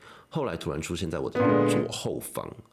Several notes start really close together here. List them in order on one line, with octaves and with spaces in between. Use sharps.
B3 A#2 D3 G#3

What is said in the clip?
后来突然出现在我的左后方，